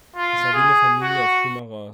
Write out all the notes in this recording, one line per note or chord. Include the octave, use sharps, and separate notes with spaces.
F4
G#4
F#4